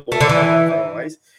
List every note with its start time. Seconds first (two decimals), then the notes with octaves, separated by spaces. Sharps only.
0.12 A3
0.21 D3
0.29 E3